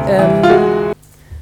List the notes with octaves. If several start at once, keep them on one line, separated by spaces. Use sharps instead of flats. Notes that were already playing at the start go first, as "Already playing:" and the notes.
Already playing: D2 C3
E3
F4
G#3 F#4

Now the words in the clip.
Ähm,